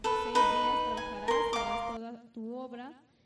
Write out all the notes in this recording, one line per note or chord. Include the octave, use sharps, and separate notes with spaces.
A4 B4
D#4 B4
G#5
A#4 C6
F5 D6